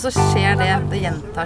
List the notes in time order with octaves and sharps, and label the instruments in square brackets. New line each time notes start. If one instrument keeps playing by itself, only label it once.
[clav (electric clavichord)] G1 G4 F#5 A5